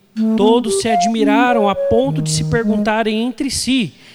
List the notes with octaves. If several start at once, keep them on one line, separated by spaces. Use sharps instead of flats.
A3
B3
G4
F5
C#4
C#5
C#5
D#3
G#3